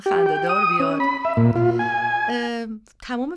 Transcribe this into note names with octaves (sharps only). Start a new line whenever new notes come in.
G4
G5
D#6
C#4
B5
E5
A#2
F4
G#5